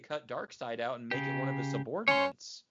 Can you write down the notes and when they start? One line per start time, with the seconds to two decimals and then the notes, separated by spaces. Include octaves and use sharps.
1.11 C#3 G4
2.08 C#4 C#5 C6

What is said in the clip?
cut Darkseid out and make it one of his subordinates.